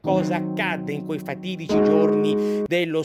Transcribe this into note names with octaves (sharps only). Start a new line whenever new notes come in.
D#3 F#3 C4
G#3 D#4 F#4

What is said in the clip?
cosa accadde in quei fatidici giorni dello